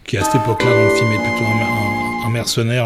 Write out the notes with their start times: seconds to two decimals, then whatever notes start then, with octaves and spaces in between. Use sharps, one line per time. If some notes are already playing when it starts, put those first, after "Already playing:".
0.21 D#4 A5
0.60 A2 D4 G4 B4 C6
1.18 A#1 G#5